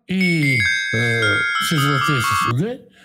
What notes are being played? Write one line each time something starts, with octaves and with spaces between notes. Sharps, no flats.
C#7
C7
G#6
G6
F6
E6
D#6
D6
C#6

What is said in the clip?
и э, все золотые сосуды,